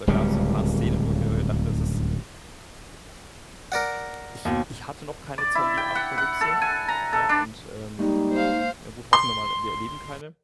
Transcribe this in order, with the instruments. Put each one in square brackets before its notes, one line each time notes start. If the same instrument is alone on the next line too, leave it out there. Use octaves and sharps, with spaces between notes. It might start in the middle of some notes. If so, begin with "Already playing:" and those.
[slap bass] D1 C#2 C#3 G3
[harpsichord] A#4 D5 F#5
[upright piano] D#2 B2
[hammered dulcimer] D5
E4
G5
F#5
F#5
A4
G#5
A#5
A4
D4
[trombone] G3 [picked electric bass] G#3 A#3 [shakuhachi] D#4
[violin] C5 F5
[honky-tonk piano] C6